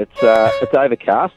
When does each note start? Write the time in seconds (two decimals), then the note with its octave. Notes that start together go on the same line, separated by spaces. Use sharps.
0.18 C#5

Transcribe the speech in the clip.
It's uh, it's overcast.